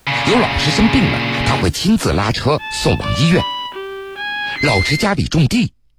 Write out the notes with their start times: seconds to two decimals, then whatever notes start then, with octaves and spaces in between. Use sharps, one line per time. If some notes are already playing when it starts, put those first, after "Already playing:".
0.07 A#2 C#3
2.60 A5
3.03 D5
3.38 B5
3.74 G4
4.17 G#5
4.58 C7